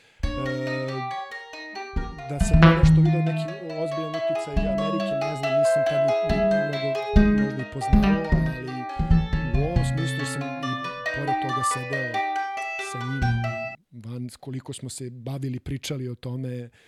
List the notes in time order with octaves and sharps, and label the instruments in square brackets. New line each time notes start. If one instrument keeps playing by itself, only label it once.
[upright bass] D4 [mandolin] C#5
[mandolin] A#4
D#4
G4
C#5
A#4
D#4
G4
[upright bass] C#4 [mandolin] A#4
[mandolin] F4
[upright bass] G3 [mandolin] A3
[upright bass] D#3
[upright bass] E3 [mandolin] C#4
[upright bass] D#3 [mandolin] A#4
[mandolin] F4
A3
C#4
E4
C#5
E4
G#4
[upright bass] G3 [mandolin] E4
[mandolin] C#5
E4
G#4
E4
C5
E4
G#4
[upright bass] G3 [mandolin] E4
[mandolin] C5
E4
G#4
[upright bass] G#3 [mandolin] D#4
[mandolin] A#4
D#4
G4
[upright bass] G#3
[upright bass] G3 [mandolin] D#4
[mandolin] A#4
[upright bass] D#3
[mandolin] D#4
G4
C#4
[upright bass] D#3
[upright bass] E3 [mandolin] A4
[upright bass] D#3 [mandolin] C#4
[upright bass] C#3 [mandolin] F4
[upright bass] C3 [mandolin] C#4
[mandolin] A4
C#4
F4
D5
B4
D#4
G4
D5
B4
D#4
G4
G5
E5
G4
B4
[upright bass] A#2 [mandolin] G5
[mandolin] E5